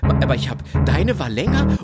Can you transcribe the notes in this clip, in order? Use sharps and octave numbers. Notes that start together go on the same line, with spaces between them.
D#2 C#3 G#3
D#2 C#3 G#3
D#2 D#3 G3